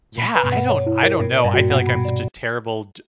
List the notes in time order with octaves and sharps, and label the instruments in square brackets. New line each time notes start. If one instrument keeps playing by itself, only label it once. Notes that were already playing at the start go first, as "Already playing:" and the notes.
[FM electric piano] A#2 [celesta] B5
[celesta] B4
[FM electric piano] G2 B2
[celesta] F#5
C#5
E4
A#4
[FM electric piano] G2 B2 [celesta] A#4
[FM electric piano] A#2
[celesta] D5
[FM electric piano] G2
[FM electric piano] A#2 [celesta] F#4
[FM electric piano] G2 B2 [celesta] F#5
[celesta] B5
[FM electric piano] G2 B2
[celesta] D5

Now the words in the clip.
yeah, I don't, I don't know. I feel like I'm such a terrible